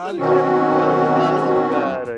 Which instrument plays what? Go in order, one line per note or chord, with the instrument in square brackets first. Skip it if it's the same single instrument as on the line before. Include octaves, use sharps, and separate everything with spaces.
[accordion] B2 D#3 F#3 C4 C#4 F#4